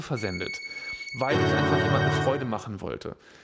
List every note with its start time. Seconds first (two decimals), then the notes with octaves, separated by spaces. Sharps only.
0.16 C#7
1.28 F#2 A2 D3 F#4 G6 A#6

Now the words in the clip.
versendet, weil ich einfach jemand eine Freude machen wollte.